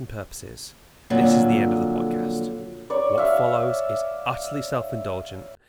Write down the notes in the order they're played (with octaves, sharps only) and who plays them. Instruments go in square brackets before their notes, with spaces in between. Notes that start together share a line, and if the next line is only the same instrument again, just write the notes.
[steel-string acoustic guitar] F2 A#2 D3 F#3
[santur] C#5 D5
E5 F5